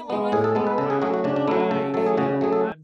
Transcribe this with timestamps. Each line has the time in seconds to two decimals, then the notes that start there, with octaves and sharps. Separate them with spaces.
0.10 G#3 B3
0.32 A2 G#4
0.44 A4
0.55 G#3 B3 A4
0.67 B4
0.78 C#3 A4
0.90 G#4
1.02 F#3 A3 F#4
1.14 F#4
1.24 C#3 D4
1.36 D4
1.48 A3 E4
1.51 F#3
1.60 F#4
1.71 C#3 A4
1.94 F#3 A3 A4
2.06 G#4
2.17 C#3 F#4
2.41 F#3 A3 G#4
2.53 A4